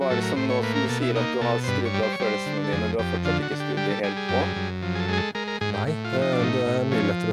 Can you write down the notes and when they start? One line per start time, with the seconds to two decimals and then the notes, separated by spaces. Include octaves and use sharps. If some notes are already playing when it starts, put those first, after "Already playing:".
Already playing: F#3
0.10 A2 A4
0.23 A#4
0.36 A2 C5
0.50 C#5
0.63 A#3 B4
0.76 A#4
0.89 B2 A4
1.02 E4
1.15 A#3 D#4
1.41 B2 A4
1.64 C5
1.67 G2 B4
1.85 C#5
1.94 G3
2.03 C5
2.13 C#5
2.20 G3 C5
2.46 D3
2.64 A4
2.73 F2 G#4
2.99 F2 G4
3.25 D3 F4
3.42 F#4
3.52 D3
3.60 G4
3.77 G3 G4
3.90 A4
4.03 G3 G#4
4.17 G#4
4.29 F#2 G4
4.41 G#4
4.56 F#2
4.82 F3
4.95 G#4
5.00 A4
5.08 G#3 G#4
5.17 A4
5.35 G#3 A#4
5.48 A#4
5.61 G#2 G#4
5.74 G4
5.87 A2
6.04 F4
6.13 F3
6.22 D#4
6.33 D4
6.40 A2 D#4
6.66 A2
6.92 F3 C#4